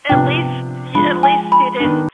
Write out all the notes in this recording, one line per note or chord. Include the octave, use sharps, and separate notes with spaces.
C3 F3 B3 D4 G5
F3 G#3 D4 B5
G#5
B5
D#3 B3 D4